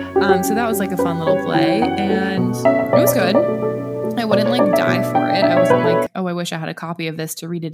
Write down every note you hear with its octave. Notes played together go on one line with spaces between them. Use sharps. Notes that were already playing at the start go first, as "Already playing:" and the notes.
Already playing: F#2 C#5
F#2 G4
G4
F#2
G3
F#2 B4
G3 C#5
E3 G5
F#2 F#5
A3
B2
C#4 E5
E5
B2 D5
D5
A3
D5
A3
A4
C#4
A3
B2 D5
C#5
D4 D5
E5
B2
D4 G5
D4 E5
C#5
B2 B4
A4